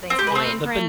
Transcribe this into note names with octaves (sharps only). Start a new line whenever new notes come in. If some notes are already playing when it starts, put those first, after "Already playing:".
C4
G4
B4
C4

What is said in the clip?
things. Hawaiian yeah, the prints.